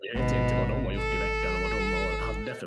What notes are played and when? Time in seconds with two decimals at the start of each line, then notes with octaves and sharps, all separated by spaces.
0.16 G#1 G#2 B2
0.96 A4